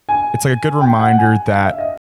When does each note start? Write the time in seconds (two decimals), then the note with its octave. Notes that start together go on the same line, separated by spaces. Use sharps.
0.09 G#5
0.81 G5
1.00 F#5
1.18 G#5
1.54 F5
1.66 E5
1.78 D#5